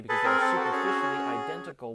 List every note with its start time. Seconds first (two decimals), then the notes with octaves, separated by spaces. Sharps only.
0.09 G#4 A4 B4
0.24 C4 G#4 A#4
0.41 C4 A4
0.56 F#4
0.65 A4
0.72 C#4 G#4
0.86 F#4
1.02 C#4